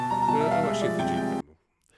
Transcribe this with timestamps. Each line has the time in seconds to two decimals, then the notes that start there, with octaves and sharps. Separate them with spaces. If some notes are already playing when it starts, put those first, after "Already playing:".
Already playing: B2 A5
0.11 G3 A#5
0.22 A#5
0.28 B2 A5
0.40 E5
0.46 G3
0.51 F5
0.63 G#3 E5
0.81 F3 D5
0.99 C3 G5
1.16 G#3 G5